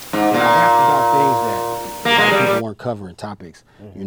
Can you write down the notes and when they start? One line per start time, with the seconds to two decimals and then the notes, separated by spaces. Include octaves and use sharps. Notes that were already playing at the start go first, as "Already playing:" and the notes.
0.13 G#2
0.34 A#2
2.05 A#3
2.18 G#3
2.31 G3
2.46 G3